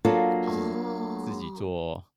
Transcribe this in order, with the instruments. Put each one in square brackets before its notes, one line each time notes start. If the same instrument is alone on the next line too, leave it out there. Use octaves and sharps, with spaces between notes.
[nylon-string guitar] F#3 A#3 D4 F4 F#4 A4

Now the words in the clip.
哦，自己做。